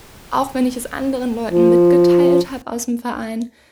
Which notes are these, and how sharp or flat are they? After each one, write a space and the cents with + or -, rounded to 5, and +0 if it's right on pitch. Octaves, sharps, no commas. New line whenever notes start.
F3 +0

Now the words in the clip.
Auch wenn ich es anderen Leuten mitgeteilt habe aus dem Verein,